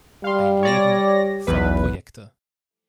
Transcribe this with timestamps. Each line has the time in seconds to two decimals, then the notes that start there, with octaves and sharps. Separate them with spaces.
0.24 G3 F5 C6
0.63 C#5 D5 A#6
1.47 B1 E2 B4